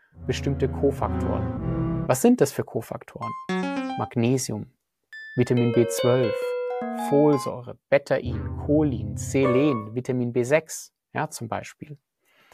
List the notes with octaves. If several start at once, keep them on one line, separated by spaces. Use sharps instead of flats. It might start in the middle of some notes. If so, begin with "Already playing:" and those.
E2 C#3
E2 A2 C3 F#3 B3 C4
F1 B1 F2 C3 E3 G3
C6
F#3
C#4
C4
G5
A6
A#4
C#5
C5
B4
B4
F#5
A#3
G#5
C6
E2 G2 C3
B4 D5 C#6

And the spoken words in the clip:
bestimmte Kofaktoren. Was sind das für Kofaktoren? Magnesium, Vitamin B12, Folsäure, Betain, Cholin, Selen, Vitamin B6, ja, zum Beispiel.